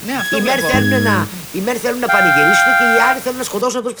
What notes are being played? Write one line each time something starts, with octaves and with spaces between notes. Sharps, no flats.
G#6
G#2
F5 G5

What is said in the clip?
Ναι, αυτό οι μεν βλέπω. θέλουν, να, οι μεν θέλουν να πανηγυρίσουν και οι άλλοι θέλουν να σκοτώσουν αυτούς που